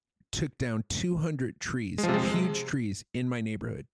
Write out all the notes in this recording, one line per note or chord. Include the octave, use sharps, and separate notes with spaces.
G#3
F3
C3
G#3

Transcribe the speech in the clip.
took down 200 trees, huge trees in my neighborhood.